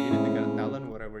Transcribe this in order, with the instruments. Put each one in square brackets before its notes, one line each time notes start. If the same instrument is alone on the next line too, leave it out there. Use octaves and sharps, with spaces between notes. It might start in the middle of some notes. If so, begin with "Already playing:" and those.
Already playing: [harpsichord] C#3
[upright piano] A2 G#3 C4 E4